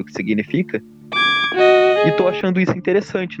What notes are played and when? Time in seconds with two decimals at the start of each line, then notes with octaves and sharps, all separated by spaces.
1.14 D6 G#6
1.55 F#4 D#5
1.98 G#4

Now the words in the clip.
o que significa, e tô achando isso interessante.